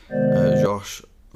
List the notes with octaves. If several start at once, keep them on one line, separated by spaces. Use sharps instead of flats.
C3 D#3 G#3 B3 C5 D5